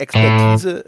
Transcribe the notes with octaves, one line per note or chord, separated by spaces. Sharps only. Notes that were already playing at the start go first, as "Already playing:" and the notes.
A2